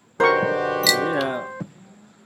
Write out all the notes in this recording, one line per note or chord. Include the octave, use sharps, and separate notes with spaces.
F#2 B2 D3 F#4 G4 A#4 C5 C#6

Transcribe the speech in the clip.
Jadi ya